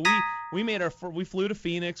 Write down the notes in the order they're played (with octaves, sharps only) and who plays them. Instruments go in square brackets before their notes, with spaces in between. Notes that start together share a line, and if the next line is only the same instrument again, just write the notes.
[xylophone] A#5 D#6 G#6 A#6 B6 D#7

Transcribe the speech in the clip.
we we made our we flew to Phoenix